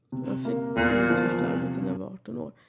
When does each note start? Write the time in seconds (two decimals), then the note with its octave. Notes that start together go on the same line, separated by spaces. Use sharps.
0.12 C3
0.45 A#3
0.76 E2 A#2
1.10 F3
1.41 C3